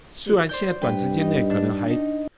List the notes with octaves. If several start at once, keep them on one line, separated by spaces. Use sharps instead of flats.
C5 D5 G6
G2 B4 G5
D#4
D4
D#4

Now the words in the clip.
虽然现在短时间内可能还